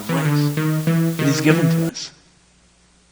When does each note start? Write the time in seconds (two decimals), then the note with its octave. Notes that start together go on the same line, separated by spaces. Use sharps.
0.09 E3
0.17 D#3
0.25 D3
0.57 D#3
0.87 E3
1.19 D#3
1.50 E3